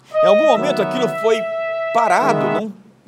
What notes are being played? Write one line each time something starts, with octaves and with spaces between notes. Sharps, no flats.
D#5
D#3 F#3 B3 E5
D#3 G#3 B3